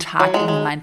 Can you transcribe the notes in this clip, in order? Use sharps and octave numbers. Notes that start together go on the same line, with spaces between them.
F#3
G#3
G#3